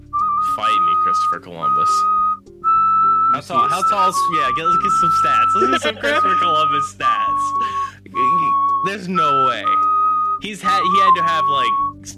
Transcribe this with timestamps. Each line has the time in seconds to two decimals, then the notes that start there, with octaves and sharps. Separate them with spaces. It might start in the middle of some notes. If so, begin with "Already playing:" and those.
0.13 D6
0.21 D#6
0.28 D6
0.37 D#6
0.62 D#6
1.62 D#6
2.63 E6
3.54 D6
3.63 D#6
3.81 E6
3.97 D#6
4.13 C#6
4.32 D#6
4.39 D6
4.64 E6
4.82 D#6
4.88 E6
6.14 D#6
7.02 D6
7.14 C#6
8.15 C#6
9.15 E6
9.64 D#6
10.65 D#6
10.81 C#6
10.91 D6
11.06 C6
11.16 C#6